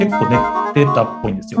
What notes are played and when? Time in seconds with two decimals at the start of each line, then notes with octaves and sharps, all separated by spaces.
0.12 D#4 F5
0.22 D#5
0.32 G#3 F5
0.43 F5
0.54 G#3 F#4
0.65 G#4
0.75 G#3 G#4
0.86 F#4
0.97 D#4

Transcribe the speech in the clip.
結構練ってたっぽいんですよ。